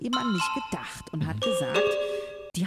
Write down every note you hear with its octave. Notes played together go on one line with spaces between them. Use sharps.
C6 E6 F6
A5 C6 E7
C5 D6 F7
G4 G#4 D5 D6 F7